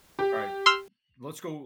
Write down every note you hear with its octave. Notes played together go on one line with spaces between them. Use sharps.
G4
C6 E6 F6